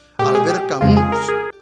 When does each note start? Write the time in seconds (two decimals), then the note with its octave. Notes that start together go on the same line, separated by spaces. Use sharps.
0.19 A#2 G#3 G4
0.35 G#4
0.50 G4
0.81 F2 C#3 F3 G#3 F4
0.97 G#4
1.12 A#4
1.28 G#4